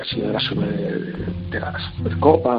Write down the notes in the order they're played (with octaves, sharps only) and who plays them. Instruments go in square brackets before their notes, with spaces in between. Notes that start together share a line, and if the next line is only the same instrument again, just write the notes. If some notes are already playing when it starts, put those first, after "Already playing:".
[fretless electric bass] D2 B2 B3 C4
E3 F#3 A3
F#1 E2 F3
F#2 A#2 E3 B3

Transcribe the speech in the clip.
ha sido de la, de la Supercopa